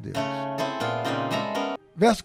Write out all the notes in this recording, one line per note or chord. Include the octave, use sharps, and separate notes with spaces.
C#3 A3 C#5
C4 E4 G#4 A4
A#2 B3 F4
A#2 C#3 C4 D#4 D5 G#5
G3 G#3 A4 E5 A#5 B5
B3 C#4 A#4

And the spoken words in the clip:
Deus. Verso